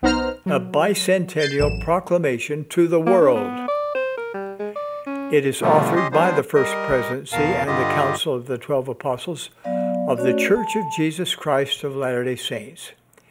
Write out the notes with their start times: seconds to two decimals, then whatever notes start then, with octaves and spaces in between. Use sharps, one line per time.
0.02 B1 B3 D#4 C5 A#5 F6
0.46 F#3
1.39 G6 A6 C7
1.59 A1 F#2 E7
3.06 A#3
3.21 D4
3.36 B3
3.68 D5
3.95 C5
4.17 A#4
4.34 G3
4.59 G#3
4.76 D5
5.07 C#4
5.62 B2 D3 F3 G3 A3
5.96 C#4 G4 D#5 C6
6.12 F3 G3 B3 D4 C5
6.55 G3 A#4 D#5
7.32 E2 B2 A#4 F5 A5
7.67 G2 D3 G3 F4 G4 D#5
9.64 F#3 B3 D5 F5
10.16 A3 C#4 F#4 C#5 D5
10.56 A5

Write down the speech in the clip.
a bicentennial proclamation to the world. It is authored by the First Presidency and the Council of the Twelve Apostles of the Church of Jesus Christ of Latter day Saints.